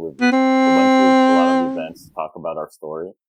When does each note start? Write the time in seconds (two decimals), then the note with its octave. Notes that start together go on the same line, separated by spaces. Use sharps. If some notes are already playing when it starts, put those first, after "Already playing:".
0.21 B3
0.33 C4